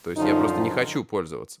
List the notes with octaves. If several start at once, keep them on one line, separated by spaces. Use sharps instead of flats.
F#2 D3 F3 D#4